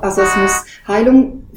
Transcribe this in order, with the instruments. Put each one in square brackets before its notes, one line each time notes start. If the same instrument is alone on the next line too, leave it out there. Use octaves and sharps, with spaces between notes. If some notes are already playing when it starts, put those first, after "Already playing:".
[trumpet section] G#3 D#4 F#4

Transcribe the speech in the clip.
Also es muss, Heilung